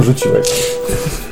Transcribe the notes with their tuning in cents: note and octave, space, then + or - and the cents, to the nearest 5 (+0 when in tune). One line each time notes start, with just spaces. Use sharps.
B4 -15